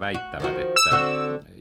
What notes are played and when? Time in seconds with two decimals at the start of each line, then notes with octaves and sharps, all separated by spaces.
0.14 F#4
0.40 D#3 F3 F#4
0.76 E6
0.91 D3 C4 F#4